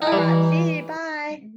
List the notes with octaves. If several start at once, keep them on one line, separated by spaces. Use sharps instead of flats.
D#4
E4
G3
E3